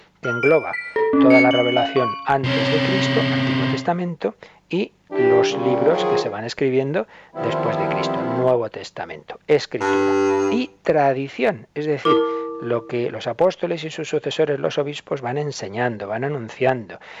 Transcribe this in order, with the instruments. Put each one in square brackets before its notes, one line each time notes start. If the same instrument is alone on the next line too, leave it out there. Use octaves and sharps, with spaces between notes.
[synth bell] F6
D7
B6
A4
C#4
C#7
F#7
F5
C#6
[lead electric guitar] C3 C#4
[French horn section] E3 D4 G4
A#2 C#3 G3
D#3 F3 F#3 F4 G#4
[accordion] D#3 F3 G3 B3 C4 E4
[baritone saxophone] G2
[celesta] E4 D6 [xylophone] A#4